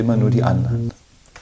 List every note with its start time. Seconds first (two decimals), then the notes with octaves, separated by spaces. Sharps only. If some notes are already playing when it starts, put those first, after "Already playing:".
0.12 B2
0.68 A#2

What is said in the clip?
immer nur die anderen.